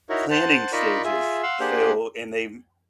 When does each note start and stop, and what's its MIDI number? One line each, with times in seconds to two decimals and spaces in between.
0.10 0.25 63
0.10 0.25 64
0.10 0.25 66
0.10 0.25 70
0.10 0.25 73
0.30 0.71 72
0.30 0.71 78
0.30 0.71 81
0.72 1.02 63
0.72 1.02 65
0.72 1.02 70
0.72 1.02 74
0.72 1.02 83
0.72 1.02 85
1.04 1.42 65
1.04 1.42 68
1.04 1.42 76
1.43 1.59 77
1.43 1.59 78
1.43 1.59 84
1.43 1.59 88
1.60 1.92 58
1.60 1.92 62
1.60 1.92 67
1.60 1.92 68
1.60 1.92 72
1.60 1.92 78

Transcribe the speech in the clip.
planning stages. So and they